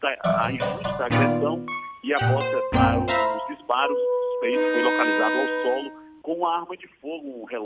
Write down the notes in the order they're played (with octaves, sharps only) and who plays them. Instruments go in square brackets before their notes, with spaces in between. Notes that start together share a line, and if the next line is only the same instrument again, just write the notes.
[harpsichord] D5 E5 F#5 C#6 D6
B2
B4 C5 D5 F#5 G5 A#5
D5 F#5 A5 B5 C6
[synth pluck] A#2 D#3 B3 F4 D5
C#6
A#2 G4 F#5
C5
A#1 F#2 A#3 C4 G5
C5 E5 F5 A#5 B5
[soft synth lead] B4
[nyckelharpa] D#4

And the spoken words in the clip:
a injusta agressão e após cessar os disparos, o suspeito foi localizado ao solo com uma arma de fogo,